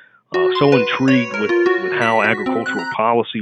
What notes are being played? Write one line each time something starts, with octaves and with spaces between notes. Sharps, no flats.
F#4
C6
B4
C#5
A#4
F4
F#4
B6
F#4
C4
F#6
A#5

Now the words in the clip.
uh, so intrigued with with how agricultural policy